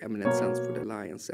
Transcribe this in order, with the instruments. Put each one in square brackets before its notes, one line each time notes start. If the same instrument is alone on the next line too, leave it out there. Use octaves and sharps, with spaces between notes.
[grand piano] B2 F#3 A#3 C#5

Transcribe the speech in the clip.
eminent sense for the alliance.